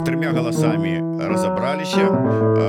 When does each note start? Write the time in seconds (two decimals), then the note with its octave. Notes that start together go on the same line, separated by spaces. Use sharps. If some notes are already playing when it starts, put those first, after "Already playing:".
Already playing: E3
0.30 D#3
0.35 E3
0.55 D#3
0.67 E3
1.29 F#3
1.93 G3
2.03 F#3
2.13 C3
2.24 A2
2.41 A2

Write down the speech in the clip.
трымя галасамі разабраліся